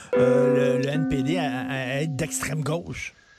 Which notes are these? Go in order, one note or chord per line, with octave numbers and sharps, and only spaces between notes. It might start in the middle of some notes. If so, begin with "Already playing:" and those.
B3 G4 B4
C4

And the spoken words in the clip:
euh, le, le, NPD à, à être d'extrême gauche.